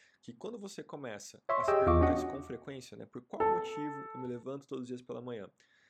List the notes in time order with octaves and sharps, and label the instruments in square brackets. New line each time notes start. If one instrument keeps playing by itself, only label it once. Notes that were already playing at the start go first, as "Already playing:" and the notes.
[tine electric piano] C#5 E5 C6 C#6
G4 G#4 D#5 G5 E6
E2 F4 D#5 F5 C#6 D6
C#4 D4 F#4 D#5 F#5
[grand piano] A4